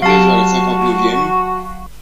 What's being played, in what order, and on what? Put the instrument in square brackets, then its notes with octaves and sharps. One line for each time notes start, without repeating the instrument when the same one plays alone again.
[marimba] F#3 G4 [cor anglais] F#4 [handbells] F5 A5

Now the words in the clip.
Rezo, à la 59e.